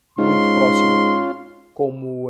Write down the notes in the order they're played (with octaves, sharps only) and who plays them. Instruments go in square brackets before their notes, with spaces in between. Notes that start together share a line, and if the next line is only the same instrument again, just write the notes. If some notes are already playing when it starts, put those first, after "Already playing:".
[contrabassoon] G#2 [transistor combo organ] C#4 F4 [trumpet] C6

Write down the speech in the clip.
muito próxima, como